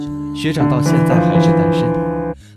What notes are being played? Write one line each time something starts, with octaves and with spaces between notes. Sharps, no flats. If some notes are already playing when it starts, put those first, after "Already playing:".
Already playing: D3
D3
E3
F3
E3